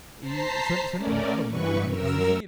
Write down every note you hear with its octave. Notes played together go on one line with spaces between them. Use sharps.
C5 A5 A#5 B6 C7
A3 C#4 A#4 D5
G2 E3 B4 C#6
F#2 A#4 E6